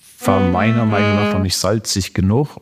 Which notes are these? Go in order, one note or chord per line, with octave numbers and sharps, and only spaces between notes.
B3
A3
G#3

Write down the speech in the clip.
war meiner Meinung nach noch nicht salzig genug.